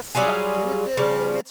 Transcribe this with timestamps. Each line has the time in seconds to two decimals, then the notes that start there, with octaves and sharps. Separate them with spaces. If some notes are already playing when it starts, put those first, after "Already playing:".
0.15 F#3 G3 F4 G#4
0.97 C#3 F3 G3